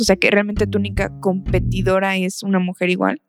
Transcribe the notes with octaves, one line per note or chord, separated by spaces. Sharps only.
F4
G2
C#3
D#1 B1